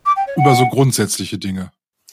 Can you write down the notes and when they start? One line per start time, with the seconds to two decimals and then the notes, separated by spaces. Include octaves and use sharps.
0.06 D6
0.16 G5
0.27 C#5
0.38 F#5